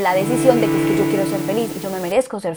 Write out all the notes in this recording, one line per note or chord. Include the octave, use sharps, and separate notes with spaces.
D3 E3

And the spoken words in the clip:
la decisión de que es que yo quiero ser feliz y yo me merezco ser